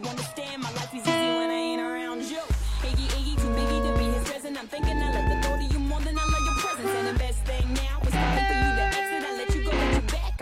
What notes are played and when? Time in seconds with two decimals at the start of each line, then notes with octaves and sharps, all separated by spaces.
1.07 E4
3.36 A#3 C#5
4.78 C2 F2 A5
6.16 D#6
6.84 G4
8.13 F2 E3 D4 G4 F#5
8.37 G4
9.73 B3 C#4 F4 G#4 C5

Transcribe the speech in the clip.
Understand, my life is easy when I ain't around you. Iggy, Iggy, too biggie to be his present. I'm thinking I love the thought of you more than I love your presence. And the best thing now is probably for you to exit. I let you go, let you back.